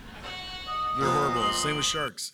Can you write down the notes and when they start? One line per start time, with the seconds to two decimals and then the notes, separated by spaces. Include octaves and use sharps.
0.22 F#4 F#5
0.68 D#5
1.01 A#2 F3 B3
1.34 C6 D6 D#6 F#7
1.67 D7